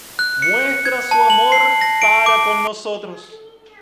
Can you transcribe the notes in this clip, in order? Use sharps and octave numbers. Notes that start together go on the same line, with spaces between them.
F#6
C#7
G#6
A5
F#7
C7
A#6
D7
D6